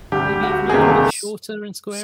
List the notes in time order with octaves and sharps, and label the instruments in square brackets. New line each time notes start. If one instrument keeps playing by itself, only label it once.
[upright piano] D2 D3 G3 G4
F#4
G#4
E2 C3 D#3 G3 A#3 G4
A4